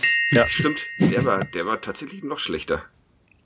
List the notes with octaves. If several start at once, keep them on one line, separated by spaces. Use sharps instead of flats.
A#6 C7 E7 F7